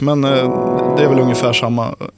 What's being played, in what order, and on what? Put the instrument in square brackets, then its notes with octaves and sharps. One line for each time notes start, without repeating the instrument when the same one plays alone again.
[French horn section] B2 F3 F#3 G#3 E4 B4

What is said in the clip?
Men eh, det är väl ungefär samma